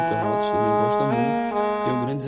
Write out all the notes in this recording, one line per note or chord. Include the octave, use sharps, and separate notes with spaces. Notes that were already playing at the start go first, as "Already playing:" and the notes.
Already playing: E3
G#3
A#3
G#3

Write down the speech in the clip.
Pelotas, também gosta muito. Tenho grandes